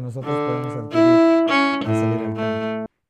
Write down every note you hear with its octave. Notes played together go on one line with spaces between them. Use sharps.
D3
E4
C#4
A2
A3